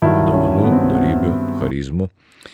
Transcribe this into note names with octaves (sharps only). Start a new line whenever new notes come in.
G2 D#3 F#3 E4
C#4
B3
C4
B3
B3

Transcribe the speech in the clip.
dovanų, darybių, charizmų.